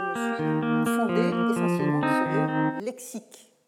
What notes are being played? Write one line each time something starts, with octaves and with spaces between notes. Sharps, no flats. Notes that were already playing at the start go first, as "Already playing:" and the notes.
Already playing: G4
A#3
D#3
A#3
A#3
F3
A#3
F3
D3
C4 D#4
D#3
C4